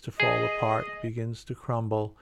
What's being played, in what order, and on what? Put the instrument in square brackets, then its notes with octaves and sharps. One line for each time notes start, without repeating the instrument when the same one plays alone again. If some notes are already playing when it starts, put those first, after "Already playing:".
[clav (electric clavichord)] G#4 [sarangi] D#5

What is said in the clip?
to fall apart, begins to crumble.